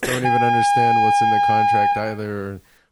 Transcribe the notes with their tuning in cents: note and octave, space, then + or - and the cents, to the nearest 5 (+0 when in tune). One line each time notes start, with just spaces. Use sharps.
G#5 -35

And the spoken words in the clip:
don't even understand what's in the contract either.